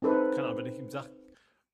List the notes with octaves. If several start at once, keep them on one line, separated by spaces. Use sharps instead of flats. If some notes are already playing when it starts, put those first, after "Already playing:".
C4 D#4 A4 B4 C5